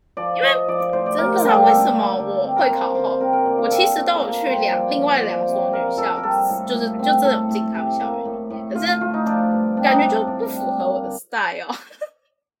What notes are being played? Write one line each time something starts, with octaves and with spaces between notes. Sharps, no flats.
F3 D5
F3 D#5
F3 D5
D5
A2 C5
D5
A#2 A#4
G3 F4
G4
D3 A4
A#3
D3
C4 A4
A#4
A#3 C5
D3 C5
C4 A#4
A#4
A#2 D5
F4
C4 A4
A#2
A4
A#3 A#4
G3 C5
F3 D5
F3
D5
F3 C5
C3
A#3 A#4
A#2 A4
A#4
G3 A4
A2
A#2
C4
A2 A4
A2
C3
A#3
A2
A2
D3 F4
F4
A3 F4
D#4
F3 D4
G2
C4 D4
D#4
D4
A2
A2 D4
G3
A#3
D3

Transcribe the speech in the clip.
因为真的不知道为什么我会考后，我其实都有去两另外两所女校，就是就真的有进他们校园里面，可是 感觉就不符合我的 style。